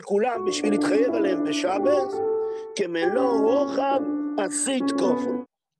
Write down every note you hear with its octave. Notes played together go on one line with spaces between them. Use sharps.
F#4
D4
D4
D4
C#4
E4
D4
D4
G4
F#4
G4
A4
G4
C#4
C#4
C#4
D4
C#4
C#4
B3
B3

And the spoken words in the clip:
כולם בשביל להתחייב עליהם בשבס? כמלוא רוחב עשית כופול.